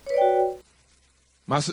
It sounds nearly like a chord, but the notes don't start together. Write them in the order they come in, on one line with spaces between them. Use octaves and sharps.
C#5 B4 D5 G5 F#4